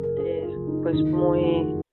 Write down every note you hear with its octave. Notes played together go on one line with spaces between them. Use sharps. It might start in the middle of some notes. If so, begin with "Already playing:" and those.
Already playing: F#1 F#2 G#4 A#4
C#3 G#4
F4
F#1
D#4
D#2 D#4
G#4
F1
F4
F#4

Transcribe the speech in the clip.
eh, pues muy